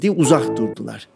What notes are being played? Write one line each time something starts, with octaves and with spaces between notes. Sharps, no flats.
A2 A4
A1